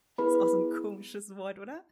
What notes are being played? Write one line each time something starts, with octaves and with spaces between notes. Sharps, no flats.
B3 E4 G#4 B4 B5